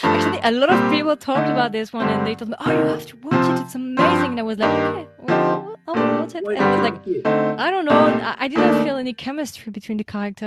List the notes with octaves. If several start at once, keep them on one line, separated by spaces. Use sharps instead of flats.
G2 F3 A3
C2 A#2 G3 C4 G4
D3 A3 D#4
G2 D3 G3 C4
D2 C3 D#3 A#3 D#4
C3 F3 C4
G2 F3 C4
G2 D#3 A#3 D#4 G4
D3 F3 C4 D#4 G4
A#2 A3 D4 G4
G2 D3 G3 C4 G4
D3 A3 C4 D#4
C2 A#2 A3 D#4 G4
D#2 D#3 A3 D4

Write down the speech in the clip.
Actually, a lot of people talked about this one and they told me, "Oh, you have to watch it. It's amazing." And I was like, "Okay, wait, I'll, I'll watch it." Why and I was you like, "I don't know. I, I didn't feel any chemistry between the character.